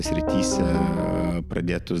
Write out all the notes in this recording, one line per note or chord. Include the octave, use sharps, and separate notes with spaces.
D#4
C4
G3
G3
D#4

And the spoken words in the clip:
srityse pradėtus